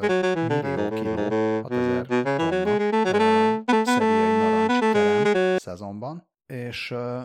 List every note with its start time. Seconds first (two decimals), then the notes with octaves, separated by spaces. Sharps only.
0.03 G#3
0.09 F#3
0.23 F#3
0.36 E3
0.50 D3
0.63 C#3
0.77 G#2
0.90 A2
1.03 A2
1.17 G#2
1.30 A2
1.70 B2
2.11 B2
2.25 C#3
2.39 E3
2.51 F#3
2.65 G#3
2.79 G#3
2.92 A3
3.05 F#3
3.13 G#3
3.19 A3
3.68 B3
3.72 A3
3.87 B3
4.00 A3
4.69 B3
4.81 A3
4.94 G#3
5.25 G#3
5.34 F#3